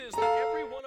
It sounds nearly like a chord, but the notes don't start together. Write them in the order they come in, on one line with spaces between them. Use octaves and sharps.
A#5 A4 F5